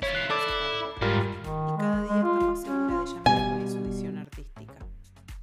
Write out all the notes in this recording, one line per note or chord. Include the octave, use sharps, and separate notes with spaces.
E4 F4 C#5
F#6 C7
E4 A4 D5 D6
G#2 G3 F4 A#4
D#3
G#3
G#3
F4
C#4
F4
B2 G3 G#5